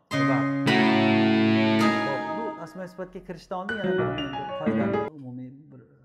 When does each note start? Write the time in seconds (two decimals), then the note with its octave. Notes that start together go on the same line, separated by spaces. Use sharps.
0.11 C#3 D#5 C6
0.67 A3 E4 F#4 A#5 B5
1.79 D#4 G#4 A#4
3.69 F#6
3.84 F#3
3.98 B1
4.18 F7
4.33 G#5
4.49 C#5
4.66 A2
4.81 G3
4.93 G#4